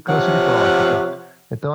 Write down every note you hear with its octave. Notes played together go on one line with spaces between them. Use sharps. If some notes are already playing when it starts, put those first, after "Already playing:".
C3 F3 C#5 F#5